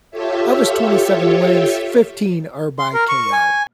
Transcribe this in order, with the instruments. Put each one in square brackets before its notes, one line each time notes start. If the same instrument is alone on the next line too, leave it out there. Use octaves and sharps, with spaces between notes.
[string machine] F4 G4 A4 C#5 E5
[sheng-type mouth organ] C6
A#4
C#6
G#5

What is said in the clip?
Of his 27 wins, 15 are by KO.